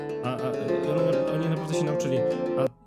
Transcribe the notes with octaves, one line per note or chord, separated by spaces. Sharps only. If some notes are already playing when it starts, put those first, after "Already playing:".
Already playing: D3 B3 D4 E4
A3
A3
A3
C#3
F3
G#3
C#3
G3 C#4 D#4
D#3
D#3
G3
F3
A#3
F3
D3
A#3 C4
F3